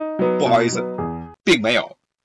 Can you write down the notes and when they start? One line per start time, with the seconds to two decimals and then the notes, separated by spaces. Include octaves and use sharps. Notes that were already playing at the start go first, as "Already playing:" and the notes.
Already playing: D#4
0.19 F#3 B3
0.45 B2
0.72 F#3 B3
0.98 E2 G#4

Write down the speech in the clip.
不好意思，并没有，